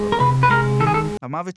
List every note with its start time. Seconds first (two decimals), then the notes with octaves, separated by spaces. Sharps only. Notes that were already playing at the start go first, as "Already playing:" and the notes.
Already playing: G#3
0.12 A#4
0.20 C3 B4
0.43 B4
0.50 G#3 A#4
0.80 D#3 A4
0.87 G#4
0.94 A4